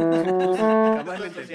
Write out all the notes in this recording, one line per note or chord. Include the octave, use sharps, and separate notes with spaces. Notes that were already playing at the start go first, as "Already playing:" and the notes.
Already playing: E3
F#3
A3